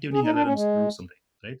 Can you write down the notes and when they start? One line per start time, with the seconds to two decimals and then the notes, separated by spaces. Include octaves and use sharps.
0.14 G#4
0.24 D#4
0.34 D4
0.44 C#4
0.54 G#3